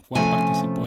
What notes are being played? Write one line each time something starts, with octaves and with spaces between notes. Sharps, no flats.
C3 F3 A3 C#4 G#5